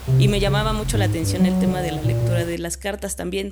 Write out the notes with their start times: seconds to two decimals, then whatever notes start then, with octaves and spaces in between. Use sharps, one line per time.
0.07 C3
0.26 E1
0.47 C#3
0.61 E1
0.79 F1
0.93 G#2
1.23 G2
1.39 F#3
1.66 D3
2.03 A#2
2.20 A#2